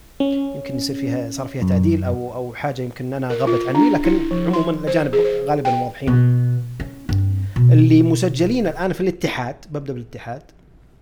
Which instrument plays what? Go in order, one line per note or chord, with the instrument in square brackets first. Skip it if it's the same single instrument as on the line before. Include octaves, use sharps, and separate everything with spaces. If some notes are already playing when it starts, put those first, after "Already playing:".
[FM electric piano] C#4
F#2
[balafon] A#4
F4
D4
E4
F3
C6
C5
G#4
C5
G5
[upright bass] B2
C#4
G2 C4
B2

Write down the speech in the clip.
يمكن يصير فيها صار فيها تعديل أو أو حاجة يمكن أنا غابت عني لكن عموما الأجانب غالبا واضحين. اللي مسجلين الآن في الاتحاد ببدا بالاتحاد